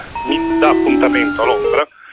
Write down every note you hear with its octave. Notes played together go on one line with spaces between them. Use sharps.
A#5
E4
E4
F#4
D4
F6
G#4
A#4